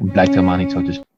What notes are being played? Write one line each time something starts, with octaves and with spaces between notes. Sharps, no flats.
C#4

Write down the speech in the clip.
Het blijkt helemaal niet zo te